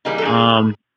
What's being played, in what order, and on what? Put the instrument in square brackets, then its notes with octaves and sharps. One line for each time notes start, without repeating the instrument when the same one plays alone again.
[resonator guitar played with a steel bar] E3 G3 A#3 D#4 G#4
A4
G#4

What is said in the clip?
Um,